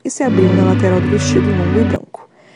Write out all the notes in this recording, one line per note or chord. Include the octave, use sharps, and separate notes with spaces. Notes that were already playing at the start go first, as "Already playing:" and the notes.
G#2 F3 A3 C#4 B4 D5
G#2 G#3 B3 D4
F#2 D3 F#3 B3 D4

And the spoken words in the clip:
e se abriam na lateral do vestido longo e branco.